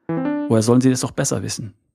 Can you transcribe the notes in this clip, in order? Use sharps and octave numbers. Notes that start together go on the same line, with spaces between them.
E3
C4
D4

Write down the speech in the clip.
Woher sollen sie das doch besser wissen?